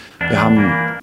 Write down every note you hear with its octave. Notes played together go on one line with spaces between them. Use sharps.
E2 D4
E3 A#3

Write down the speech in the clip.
Wir haben